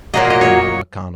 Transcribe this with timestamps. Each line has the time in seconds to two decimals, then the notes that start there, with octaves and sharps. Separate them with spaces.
0.14 A#2 F#3 A#3 D#5
0.30 D#5
0.41 C#5